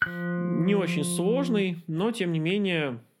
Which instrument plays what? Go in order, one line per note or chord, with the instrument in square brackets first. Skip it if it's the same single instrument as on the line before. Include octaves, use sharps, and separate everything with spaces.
[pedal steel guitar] F3 F#6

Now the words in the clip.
не очень сложный, но, тем не менее,